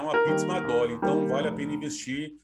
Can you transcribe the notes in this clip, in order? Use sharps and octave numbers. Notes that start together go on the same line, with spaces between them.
A#4
D#3 G3 A#3
D#2
D#3 G3 A#3
F1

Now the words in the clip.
uma pizza Madole, então vale a pena investir,